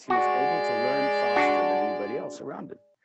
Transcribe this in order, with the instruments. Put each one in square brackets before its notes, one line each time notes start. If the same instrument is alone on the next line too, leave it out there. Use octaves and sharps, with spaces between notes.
[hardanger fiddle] G#3 D5 [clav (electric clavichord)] F#4
[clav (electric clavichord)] D4 F#4